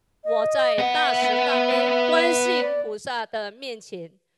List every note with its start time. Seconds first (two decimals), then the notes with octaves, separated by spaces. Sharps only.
0.24 D#5
0.79 B3 F#5
1.06 E5
2.61 D5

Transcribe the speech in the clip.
我在大慈大悲观世音菩萨的面前，